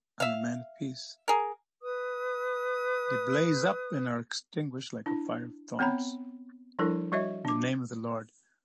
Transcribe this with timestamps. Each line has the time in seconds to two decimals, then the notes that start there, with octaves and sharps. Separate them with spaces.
0.20 E5 F5
1.28 G#4 A#4
1.81 B4 D#6
5.06 D4 E4
5.79 B3 C4 C#5 A#5 B5
6.79 F3 G3 D4 E4 A4 A#4
7.12 G3 F#4 C#5 D#5 E5
7.45 D4 D6